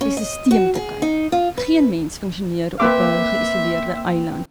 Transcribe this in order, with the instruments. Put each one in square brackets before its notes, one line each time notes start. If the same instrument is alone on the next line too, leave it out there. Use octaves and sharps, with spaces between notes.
[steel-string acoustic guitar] C#4
D#5
F#4
G#4
D#4
F4
B4
[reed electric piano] A#3 D6 [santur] C4 B4 [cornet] E5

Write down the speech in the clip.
die stelsel te kyk. Geen mens funksioneer op 'n geïsoleerde eiland